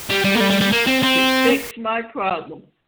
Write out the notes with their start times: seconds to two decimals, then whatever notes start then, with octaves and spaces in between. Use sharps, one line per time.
0.10 G3
0.24 G3
0.35 A#3
0.40 G3
0.50 G3
0.61 G3
0.72 A#3
0.87 C4
1.03 C4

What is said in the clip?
need to fix my problem.